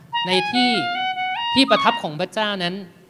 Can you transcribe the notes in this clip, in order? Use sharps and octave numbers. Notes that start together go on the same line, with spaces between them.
A#5
A#5
G#5
F#5
F5
F#5
F#5
A#5
D#6
C#6
A#5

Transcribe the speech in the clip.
ในที่ที่ประทับของพระเจ้านั้น